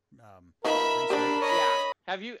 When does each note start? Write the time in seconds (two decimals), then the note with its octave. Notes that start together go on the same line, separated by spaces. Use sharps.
0.64 F3 D#4 A#4 B4 E5 B5
1.10 D4 G4 C5 D5 B5
1.42 C#5 D#5 B5